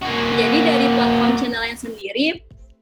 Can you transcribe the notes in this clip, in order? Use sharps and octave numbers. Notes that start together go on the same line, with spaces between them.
A#3 F#4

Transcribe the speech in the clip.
Jadi dari platform channel yang sendiri,